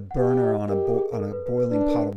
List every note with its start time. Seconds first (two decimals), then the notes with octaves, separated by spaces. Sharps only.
0.11 F#5
0.17 G4 F5
0.44 D#5
0.69 G4 A#4
0.86 A4
0.94 G#4
1.13 A#4
1.20 A4
1.33 B4
1.46 B4
1.58 B4
1.71 D4 B4
1.89 A#4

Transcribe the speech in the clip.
burner on a bo- on a boiling pot of